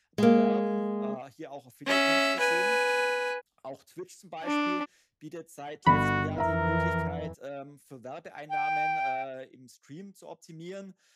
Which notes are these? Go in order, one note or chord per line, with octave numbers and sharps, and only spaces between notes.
G#3 A#3
C#4 E5
B4 G#5
D4
G1 F#4 B5
F2 E3 A#4 E5 A#5
G5